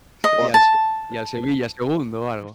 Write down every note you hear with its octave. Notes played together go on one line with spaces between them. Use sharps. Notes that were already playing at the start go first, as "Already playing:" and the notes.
D#5
A5